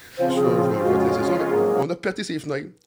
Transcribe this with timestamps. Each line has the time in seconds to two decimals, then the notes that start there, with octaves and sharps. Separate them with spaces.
0.18 C#3 F3 C4 F4 C5
0.35 G#4
0.83 F2 C#3 G#3 C#4 F4 F#4
1.48 G#2 F#3 A#3 G#4